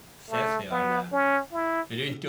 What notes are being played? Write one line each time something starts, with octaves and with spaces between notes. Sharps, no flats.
A3
B3
C#4
E4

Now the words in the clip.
ses vi vel rundt